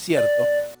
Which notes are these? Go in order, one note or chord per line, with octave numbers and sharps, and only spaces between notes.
D5